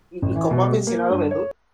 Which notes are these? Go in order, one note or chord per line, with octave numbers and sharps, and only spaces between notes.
A1
E3
B2
G3
A#3
G2
C#5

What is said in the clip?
Y, y como ha mencionado Bedut,